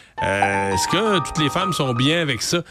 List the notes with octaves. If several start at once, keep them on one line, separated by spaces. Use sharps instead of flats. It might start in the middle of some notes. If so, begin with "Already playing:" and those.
A5
G5
A5
A#5
D6
D#6
D6
D#6
D#6
D6
D#6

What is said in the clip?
euh, est-ce que toutes les femmes sont bien avec ça?